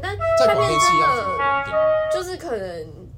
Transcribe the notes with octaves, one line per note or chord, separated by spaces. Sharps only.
E5
C#6
C#4
D#5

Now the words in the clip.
但在广拍片真的稳定？就是可能